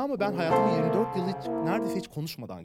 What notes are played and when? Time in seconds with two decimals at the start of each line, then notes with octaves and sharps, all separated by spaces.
0.18 C#2 C#3 C4
0.49 C2 A3 A#3 A4 C5
1.11 C#3
1.45 A#3 E4